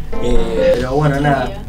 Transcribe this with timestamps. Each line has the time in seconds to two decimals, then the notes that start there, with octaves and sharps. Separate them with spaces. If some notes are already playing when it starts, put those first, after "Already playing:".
0.12 A3 C4 A#4
0.35 F#3 A#3
0.57 A#3 C#4 C5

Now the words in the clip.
Eh, pero bueno, nada.